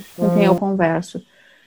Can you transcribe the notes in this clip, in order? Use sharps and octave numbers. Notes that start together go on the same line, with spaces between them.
F3